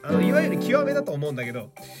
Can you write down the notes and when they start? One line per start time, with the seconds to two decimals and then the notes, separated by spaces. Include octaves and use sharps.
0.09 D3 F#3 A3 B3 D4